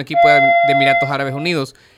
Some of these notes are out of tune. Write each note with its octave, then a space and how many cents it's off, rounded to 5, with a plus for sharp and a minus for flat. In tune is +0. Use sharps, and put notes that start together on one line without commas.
F5 -30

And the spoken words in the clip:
equipo de Emiratos Árabes Unidos